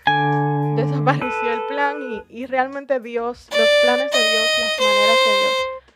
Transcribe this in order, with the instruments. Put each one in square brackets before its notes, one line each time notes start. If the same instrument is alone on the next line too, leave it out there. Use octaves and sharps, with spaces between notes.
[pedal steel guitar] D3 [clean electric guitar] G#5
[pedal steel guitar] A4 B4
[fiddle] D5
D#5
C5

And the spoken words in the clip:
desapareció el plan y, y realmente Dios, los planes de Dios, las maneras de Dios